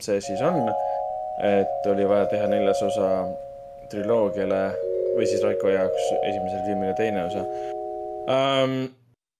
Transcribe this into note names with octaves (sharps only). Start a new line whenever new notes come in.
C#5 F5
D#5 F#5
F5 G#5
D#5 F#5
F5
D#5
C#5 F5
C5 D#5
C5 D#5
C5 D#5
C#5 F5
C5 D#5
A#4 C#5
F#4 A#4
G#4 C5
A#4 C#5
C5 D#5
C#5 F5
D#5 F#5
D#5 F#5
F4 G#4